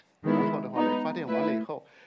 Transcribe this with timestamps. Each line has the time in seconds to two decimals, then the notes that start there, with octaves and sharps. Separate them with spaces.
0.24 D#3 G#3 B3 E4
0.76 G#3 B3 D#4
1.27 A3 E4 B4